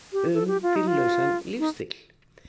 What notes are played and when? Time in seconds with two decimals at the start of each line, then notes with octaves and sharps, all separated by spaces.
0.13 G4
0.34 A4
0.48 G4
0.63 F4
0.76 D#4
0.87 F4
1.59 D#4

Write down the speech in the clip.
um bíllausan lífstil